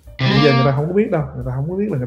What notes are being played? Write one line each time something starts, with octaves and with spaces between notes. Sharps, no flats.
C3
G3
G#3
A#3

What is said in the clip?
Hiện giờ người ta không có biết đâu, người ta không có biết là người